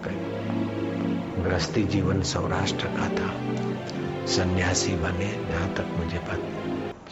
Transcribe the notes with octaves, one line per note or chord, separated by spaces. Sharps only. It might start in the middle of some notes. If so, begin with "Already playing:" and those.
Already playing: G#2 F3 A#3 C#4 E4
E2 C3 D#3
B2 F#3 A3 D4 G4
G2 D3 G3 C4 F4
E3 G3 B3 E4
G2 D#3 G#3 C4 F4